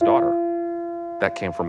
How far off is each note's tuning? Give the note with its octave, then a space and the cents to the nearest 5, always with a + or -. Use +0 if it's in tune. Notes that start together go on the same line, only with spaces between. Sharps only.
F4 -40